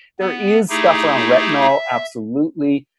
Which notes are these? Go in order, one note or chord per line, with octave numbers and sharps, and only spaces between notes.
B3
A3 D#4 E4 G4 G#4
E5